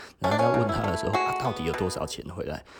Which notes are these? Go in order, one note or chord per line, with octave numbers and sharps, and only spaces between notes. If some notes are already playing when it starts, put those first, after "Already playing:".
A3 C#4
D4
C#4
B2
E4
A3
G#3 F#4
B3
B2